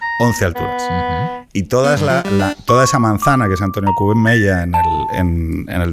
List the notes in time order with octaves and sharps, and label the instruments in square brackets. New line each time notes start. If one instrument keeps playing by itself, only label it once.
[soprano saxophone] A#5
B3
[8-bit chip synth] B3
G2
F3
G3
D4
[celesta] C#6
D6
A#5
A6
A5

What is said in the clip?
11 alturas. Y la- la- toda esa manzana que es Antonio Cubén Mella en el, en, en el